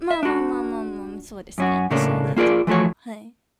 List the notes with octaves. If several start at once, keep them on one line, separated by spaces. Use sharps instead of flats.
E5
D4 F#4
F#2 C#4 F#4
A2 C#3 A3 A#3 C#4 D4
A#3 F4 G#4 A#4 D5
E3 F3 A3 F#4 C#5